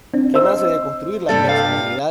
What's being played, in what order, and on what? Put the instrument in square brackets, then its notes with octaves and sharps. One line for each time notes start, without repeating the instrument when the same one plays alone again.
[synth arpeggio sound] C4 D4
[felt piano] C5 D#5 E6
[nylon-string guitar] G2 C3 G3 [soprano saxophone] A4
[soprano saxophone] F5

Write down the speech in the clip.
que nace de construir la personalidad